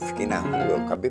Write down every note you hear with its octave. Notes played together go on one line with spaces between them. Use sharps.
F3 G#5
A#3
F#2
C#3
F#5
F3 F5
A#3